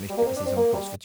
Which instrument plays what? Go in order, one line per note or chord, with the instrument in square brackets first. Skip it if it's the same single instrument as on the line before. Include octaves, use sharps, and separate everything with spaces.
[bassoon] G3
A#3
C4
D4
C4
A#3
G3